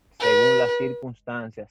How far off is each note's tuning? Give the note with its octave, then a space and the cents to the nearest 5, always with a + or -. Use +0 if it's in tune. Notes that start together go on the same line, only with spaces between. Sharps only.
B4 -40